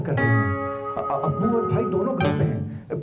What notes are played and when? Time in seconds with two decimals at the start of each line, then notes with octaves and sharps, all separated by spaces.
0.17 C#4 G#4 C#5
1.43 F#4
2.20 A2 D3 G5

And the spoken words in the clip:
कर रहे हैं? अब्बू और भाई दोनों घर पे हैं।